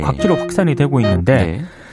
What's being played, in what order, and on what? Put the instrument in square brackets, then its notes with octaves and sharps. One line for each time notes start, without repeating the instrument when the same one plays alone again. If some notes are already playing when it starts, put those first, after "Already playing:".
[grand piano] F3 [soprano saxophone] D#5
[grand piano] F3
A#2
[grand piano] C3 [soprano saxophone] D#5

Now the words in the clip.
각지로 확산이 되고 있는데 네.